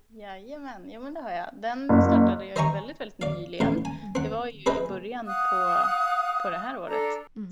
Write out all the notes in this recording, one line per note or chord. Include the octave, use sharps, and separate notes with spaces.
F#1
C5 D#5 E5 G#5 A#5 C#6
D5 F5
A1 A2 F5
G#5
C4 F#5
C4 G#4 B4 C5 D#5 E5
F5 F#5 D#6 F#6
D4 A4 A#5